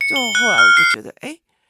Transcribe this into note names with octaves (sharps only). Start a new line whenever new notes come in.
C#7
G7
F#6
F6
C7